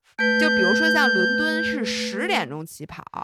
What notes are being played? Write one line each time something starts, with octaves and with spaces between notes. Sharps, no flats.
A3 B4 G6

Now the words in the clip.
就比如说像伦敦是十点钟起跑，